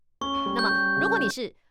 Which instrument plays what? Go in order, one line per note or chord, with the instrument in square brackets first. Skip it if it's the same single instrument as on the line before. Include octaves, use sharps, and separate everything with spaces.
[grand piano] C#4 [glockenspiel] C#6
[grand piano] G3
[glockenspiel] G6
[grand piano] G3
C#3